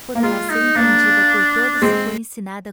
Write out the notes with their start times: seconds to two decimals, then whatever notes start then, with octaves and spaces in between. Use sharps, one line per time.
0.15 A#3
0.23 G#3 F4
0.50 D#4
0.76 A#3 D4
1.82 G#3 C4